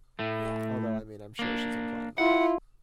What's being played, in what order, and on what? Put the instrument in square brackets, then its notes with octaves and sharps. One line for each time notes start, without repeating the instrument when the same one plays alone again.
[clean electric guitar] A2 A3
A#3 D4
[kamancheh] E4 F4 [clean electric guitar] F#5